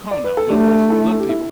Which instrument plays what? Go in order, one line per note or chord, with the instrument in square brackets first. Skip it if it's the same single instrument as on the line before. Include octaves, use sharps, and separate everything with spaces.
[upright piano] D5
B4
A4
[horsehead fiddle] A3 [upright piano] D4 G4
[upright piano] E4 A4
A4
G4
E4